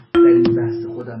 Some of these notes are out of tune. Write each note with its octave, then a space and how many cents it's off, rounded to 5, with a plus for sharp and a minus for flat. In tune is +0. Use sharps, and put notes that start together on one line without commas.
F4 -40